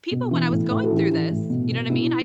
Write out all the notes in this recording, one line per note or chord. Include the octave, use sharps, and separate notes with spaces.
B2
E3
A2
A2
F#4 A4
E3
E4 G4
E3
A2
B2
B2
B2 E4